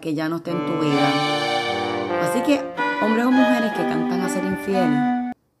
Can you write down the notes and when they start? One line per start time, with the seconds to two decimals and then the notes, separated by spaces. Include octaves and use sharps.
0.47 B1 D3
0.91 D5 F#5 G5
1.25 A#2
1.63 G2
2.09 F3
2.76 D4 B4
3.32 D#5 G#5
3.72 B3 G4
4.21 D4
4.71 B3 F#5